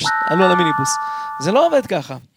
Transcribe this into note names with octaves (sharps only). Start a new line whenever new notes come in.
A5 A#5 E6 F#6 G6 A#6
A5 A#5 D6 F6 F#6 A6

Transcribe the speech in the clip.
עלו על המיניבוס. זה לא עובד ככה.